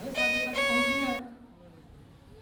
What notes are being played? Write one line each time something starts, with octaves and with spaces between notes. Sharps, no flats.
D#5
C#5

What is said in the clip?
ਨੇ ਸਾਡੇ ਤੱਕ ਪਹੁੰਚੀਆਂ।